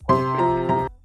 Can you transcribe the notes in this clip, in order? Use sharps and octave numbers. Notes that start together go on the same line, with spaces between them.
C3 C6
F3 A#5
C3 A#5